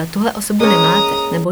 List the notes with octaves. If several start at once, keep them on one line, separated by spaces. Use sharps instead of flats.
G#3 A#3 C#4 A#5 D#6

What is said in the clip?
tuhle osobu nemáte nebo